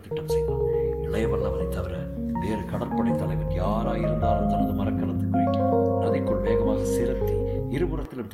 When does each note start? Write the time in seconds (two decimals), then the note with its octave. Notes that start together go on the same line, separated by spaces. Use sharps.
0.11 D#3 A#4
0.30 C2 A#4
0.48 C3 G#4
0.61 G#4
0.67 C2
0.73 G#4
0.86 D#3
1.04 C2
1.23 C3 A#4
1.41 C2 C5
1.60 F3 C#5
1.80 F2
1.98 C#3
2.17 A#3
2.35 F3 A#5
2.54 F2
2.72 C#3
2.91 A#3 G#5
3.10 D#3 C5
3.29 G1
3.48 F2
3.66 G#3
3.84 D#3 C#5
4.03 G1 D#5
4.22 F2 F5
4.41 G#3
4.59 C4
4.78 G2
4.97 F3
5.16 G2
5.34 C4 F5
5.47 C#5
5.53 G2
5.60 C5
5.71 F3 A#4
5.90 G2
6.09 G3 C5
6.28 G1 C5
6.46 G2 A#4
6.65 C4
6.85 G3
7.02 G1
7.21 G2 G#4
7.40 C4
7.58 C3
7.78 G1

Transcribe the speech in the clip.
திட்டம் செய்தான். இளையவல்லவனை தவிர வேறு கடற்படை தலைவன் யாராயிருந்தாலும் தனது மரக்கலத்துக்கு நதிக்குள் வேகமாக செலுத்தி இருபுறத்திலும்